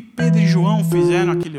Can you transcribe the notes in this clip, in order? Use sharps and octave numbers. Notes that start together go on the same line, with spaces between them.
E3
F4